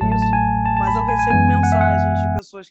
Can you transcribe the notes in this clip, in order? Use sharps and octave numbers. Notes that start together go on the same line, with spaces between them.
A1 A2 F#3 A3 A5
A5
A5
G#5
A5
A5
B5
G#5
G#5
F#2 E3 G#3 B3 G#5
F#5
E5
F#5